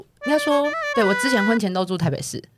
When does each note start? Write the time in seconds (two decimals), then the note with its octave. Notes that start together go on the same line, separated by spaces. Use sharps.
0.22 D5
0.36 D5
0.49 C#5
0.64 D5
0.74 E5
0.83 D5
0.94 C#5
1.04 B4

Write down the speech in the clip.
应该说，对我之前婚前都住台北市，